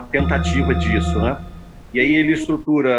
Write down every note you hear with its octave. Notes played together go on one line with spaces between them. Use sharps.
D#2 E3 F3 F5 D#6 A6
D#4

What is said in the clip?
tentativa disso, né? E aí ele estrutura